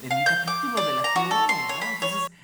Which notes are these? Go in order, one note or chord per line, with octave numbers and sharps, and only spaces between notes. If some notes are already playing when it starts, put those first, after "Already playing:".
F5
G6
D6
D5
A#5
F#4
A4
C6
C#5
B5
C#5